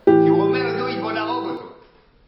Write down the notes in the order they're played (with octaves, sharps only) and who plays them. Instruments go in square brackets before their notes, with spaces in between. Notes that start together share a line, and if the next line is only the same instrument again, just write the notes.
[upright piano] A2 E3 G4